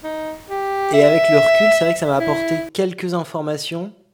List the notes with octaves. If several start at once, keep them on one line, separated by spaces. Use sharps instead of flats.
D#4
G4
E5
E4